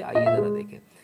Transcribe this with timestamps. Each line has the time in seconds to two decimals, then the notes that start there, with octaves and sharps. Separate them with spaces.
0.15 A#2 D#5
0.26 E5
0.37 G#3